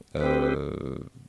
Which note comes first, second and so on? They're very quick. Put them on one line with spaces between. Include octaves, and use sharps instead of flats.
B4 C4 G4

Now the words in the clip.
Euh,